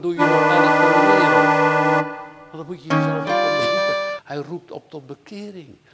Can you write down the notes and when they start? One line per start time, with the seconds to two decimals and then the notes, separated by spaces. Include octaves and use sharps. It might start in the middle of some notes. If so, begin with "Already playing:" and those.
0.18 D#3 D4 B4
2.90 D#3 A#3 C#4
3.27 G3 F4 D5
3.77 G3